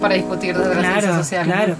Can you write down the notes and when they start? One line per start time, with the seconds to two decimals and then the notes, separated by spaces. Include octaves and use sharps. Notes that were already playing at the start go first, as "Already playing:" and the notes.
Already playing: F#3 B3 D#4 G#4
0.57 F#3 B3 D#4 G#4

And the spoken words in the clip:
para discutir desde las ciencias Claro, sociales.